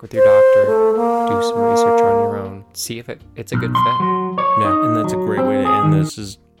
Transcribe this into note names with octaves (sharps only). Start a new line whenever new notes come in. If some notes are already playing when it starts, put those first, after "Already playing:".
C5
A3
A#3
A#3
B1
C6
F#3
C#5
D#4
F#3
C4
G#4
D#3